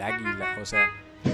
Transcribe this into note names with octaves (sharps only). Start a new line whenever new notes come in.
F#4
F4
F#4
G#4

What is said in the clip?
águila. O sea,